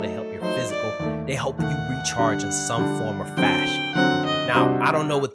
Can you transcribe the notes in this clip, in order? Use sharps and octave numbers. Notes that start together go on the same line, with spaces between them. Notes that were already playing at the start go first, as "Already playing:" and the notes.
Already playing: F#3 A3 D#4 A4
F#3 A3 D#4 C5
D5
D#2 D#3 A3
D#2 D#3 A3 F#5
D3 G3 D4
D3 G3 D4
D3 F#3 C4 G5
D3 F#3 C4 F#5
D#5
C3 G3 D4 F#4 C5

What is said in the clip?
they help your physical, they help you recharge in some form or fashion. Now, I don't know what